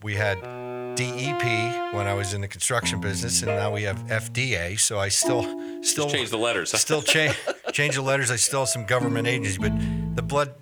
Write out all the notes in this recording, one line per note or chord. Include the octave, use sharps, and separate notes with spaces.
A#4
B2
F4
F2
A#4 D#5 F5
A#2
D4 F4 E5
E5
D3 B3 C#4 A#4 D7
A#1 G#2 E3 A3